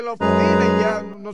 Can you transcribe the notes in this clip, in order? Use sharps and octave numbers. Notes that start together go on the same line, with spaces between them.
F#2 G#3 G#4 B4 A#5